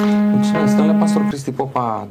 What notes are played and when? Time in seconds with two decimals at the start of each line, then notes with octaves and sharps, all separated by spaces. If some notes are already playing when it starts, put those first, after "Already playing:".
Already playing: G#3
0.55 G#3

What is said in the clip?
Mulțumesc, domnule pastor Cristi Popa.